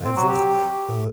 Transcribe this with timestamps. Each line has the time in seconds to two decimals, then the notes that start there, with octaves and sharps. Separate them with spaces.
0.05 C4
0.17 F#3
0.28 G4